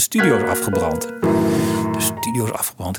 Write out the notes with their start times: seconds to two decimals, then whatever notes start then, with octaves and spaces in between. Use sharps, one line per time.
0.18 A#3 F#4 F6 F#6 G#6 B6
0.73 A#3 B4
1.23 F#2 A2 D#3 E3
2.17 A#5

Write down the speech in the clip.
studio is afgebrand. De studio is afgebrand.